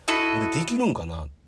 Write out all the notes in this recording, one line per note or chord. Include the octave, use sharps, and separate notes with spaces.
E4 F#4 A4 D#5